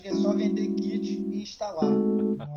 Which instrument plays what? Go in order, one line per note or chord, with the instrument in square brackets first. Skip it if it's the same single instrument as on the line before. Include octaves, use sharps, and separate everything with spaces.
[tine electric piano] G3 G#3 C#4 E4 F#4
G#3 A3 C4 D#4 F#4 A4